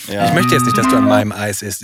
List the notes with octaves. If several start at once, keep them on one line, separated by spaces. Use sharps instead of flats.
F3 B3 F5
B2 D#6
C2 G#3
C4 E5 C6
D#5